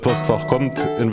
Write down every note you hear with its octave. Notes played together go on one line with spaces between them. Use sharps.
D#3 F#3 D#5 E5
D4 A4 F#5